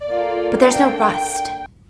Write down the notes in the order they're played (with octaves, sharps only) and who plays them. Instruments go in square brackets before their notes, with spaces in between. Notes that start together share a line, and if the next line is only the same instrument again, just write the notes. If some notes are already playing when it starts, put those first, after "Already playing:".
Already playing: [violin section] D5
A#3 F4 A4
A#3 D4 A4 G5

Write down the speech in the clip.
But there's no rust.